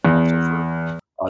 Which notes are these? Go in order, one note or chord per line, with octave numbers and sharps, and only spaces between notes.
E2